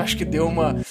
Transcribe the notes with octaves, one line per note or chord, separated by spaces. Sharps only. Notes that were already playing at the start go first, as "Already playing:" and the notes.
Already playing: A3
C#2
B2 F#3
C#2
B2 F#3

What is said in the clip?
acha que deu uma,